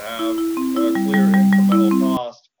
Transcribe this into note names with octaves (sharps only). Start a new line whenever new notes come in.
E4
E4
C4
E4
G3
G3
G3
G3
E4
C4